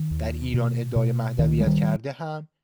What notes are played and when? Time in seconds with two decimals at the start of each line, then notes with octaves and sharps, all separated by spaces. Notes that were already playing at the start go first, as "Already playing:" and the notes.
Already playing: D#3
0.11 D#2
0.54 B2
0.96 B2
1.39 C#2 D#3
1.60 G#3
1.67 D#3 G3